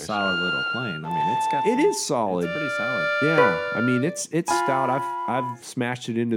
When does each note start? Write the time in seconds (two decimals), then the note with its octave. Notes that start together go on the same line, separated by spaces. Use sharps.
0.14 F6
1.08 A5
2.44 D5 F6
3.38 B4
4.48 F4 G#5 B5